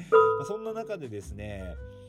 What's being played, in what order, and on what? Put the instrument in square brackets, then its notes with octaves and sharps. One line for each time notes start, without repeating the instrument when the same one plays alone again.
[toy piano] A4 B4 B5 D#6